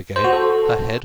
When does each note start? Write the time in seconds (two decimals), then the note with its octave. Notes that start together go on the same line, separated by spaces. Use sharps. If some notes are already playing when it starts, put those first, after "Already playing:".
0.16 C5
0.24 F#4
0.33 A4